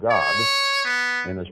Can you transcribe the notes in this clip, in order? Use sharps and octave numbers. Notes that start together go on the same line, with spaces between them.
C#5
B3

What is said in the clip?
God and is